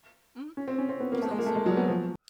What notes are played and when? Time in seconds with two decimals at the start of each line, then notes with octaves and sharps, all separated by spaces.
0.57 C#4
0.68 C4
0.78 C#4
0.89 C4
1.00 B3
1.12 A#3
1.22 A3
1.31 G#3
1.39 A#3
1.46 A3
1.55 G#3
1.66 F#3
1.77 B3
1.88 F3